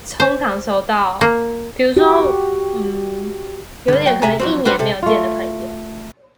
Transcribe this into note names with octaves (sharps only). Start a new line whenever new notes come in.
C5
A#3
F#4 G4
G2 D3
F#3 G5
C3 G#4 E5 G#5 A#5
F2 F#3 C4
G3 D4 F#4 B4 C5
C3 A4
A3 F4